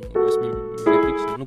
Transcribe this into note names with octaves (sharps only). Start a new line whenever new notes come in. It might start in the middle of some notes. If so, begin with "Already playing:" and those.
Already playing: B4
F#4 A4
E4 G#4